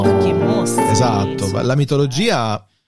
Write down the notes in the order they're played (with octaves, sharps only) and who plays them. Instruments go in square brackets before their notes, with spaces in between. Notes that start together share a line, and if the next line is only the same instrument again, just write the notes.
[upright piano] A#2 A3 D4 G4
A#2 F3 A#3 D4
C3 G3 A4